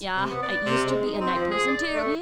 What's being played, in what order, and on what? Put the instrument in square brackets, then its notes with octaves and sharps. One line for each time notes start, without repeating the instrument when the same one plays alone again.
[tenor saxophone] C3
B3
D5
C3
G#3
D#4
C4
F3
G#4
D5
A3